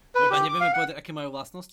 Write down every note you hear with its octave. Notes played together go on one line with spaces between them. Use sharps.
B4
G4
D6
F5
F#5